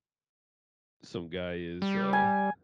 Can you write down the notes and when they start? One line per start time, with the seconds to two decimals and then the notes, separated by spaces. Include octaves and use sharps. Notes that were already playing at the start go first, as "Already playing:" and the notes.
1.82 G3
2.13 G#5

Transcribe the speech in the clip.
some guy is uh,